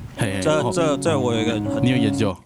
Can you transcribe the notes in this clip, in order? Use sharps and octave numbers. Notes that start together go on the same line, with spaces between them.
C#4
F#3
C#3
G#2
G#2
C#4
C#3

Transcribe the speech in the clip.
嘿嘿，这哦。这这我有一个很很你有研究？